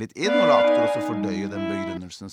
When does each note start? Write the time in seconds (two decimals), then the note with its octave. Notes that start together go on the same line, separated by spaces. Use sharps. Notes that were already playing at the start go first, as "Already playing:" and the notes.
0.23 B3 B4 D5 F5
0.64 D#4 G#5
1.04 G3
1.54 E4